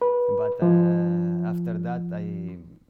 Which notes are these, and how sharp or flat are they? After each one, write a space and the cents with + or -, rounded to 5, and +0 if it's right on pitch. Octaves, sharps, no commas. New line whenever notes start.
B4 -20
F3 -15